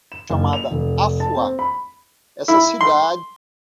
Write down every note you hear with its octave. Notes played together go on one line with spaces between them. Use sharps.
E7
F#1
F7
F1
A5
C4
B5
E4
C6